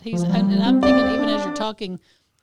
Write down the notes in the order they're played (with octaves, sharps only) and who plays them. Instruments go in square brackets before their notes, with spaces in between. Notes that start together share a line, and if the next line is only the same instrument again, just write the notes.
[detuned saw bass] F3
G3
G3
C4
[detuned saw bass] C4 [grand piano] D5
[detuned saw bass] D4